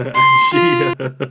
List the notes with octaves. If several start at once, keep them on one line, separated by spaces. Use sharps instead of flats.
C6
F4